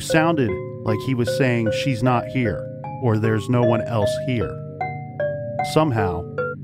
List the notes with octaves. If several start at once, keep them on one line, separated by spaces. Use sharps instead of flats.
C5
F#4
F#4
C5
C5
D#5
C5
G#5
G4
D#5
D#5
A#4
F#5
D5
F#5
A4
B4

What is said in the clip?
sounded like he was saying she's not here or there's no one else here. Somehow,